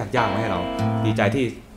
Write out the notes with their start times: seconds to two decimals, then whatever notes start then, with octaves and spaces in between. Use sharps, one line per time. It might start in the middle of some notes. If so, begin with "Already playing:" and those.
0.17 A#3 C4 E4
0.79 A2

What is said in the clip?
ยากๆมาให้เราดีใจที่